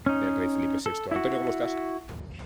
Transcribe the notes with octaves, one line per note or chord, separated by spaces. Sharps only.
C#4 D#4
A4
E4 F#4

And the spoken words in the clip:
el rey Felipe VI. Antonio, ¿cómo estás?